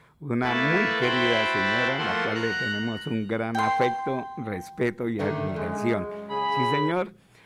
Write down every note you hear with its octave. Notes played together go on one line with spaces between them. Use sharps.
A3 A#3 E4 B4 A5
E4 F#4 C5 G5 A5 B5
F3 A3 A#3 F#5 C6
A#5 F#6
G5 C6
D3 D#3 A3
F#2 G#3
C#3 G#4 B5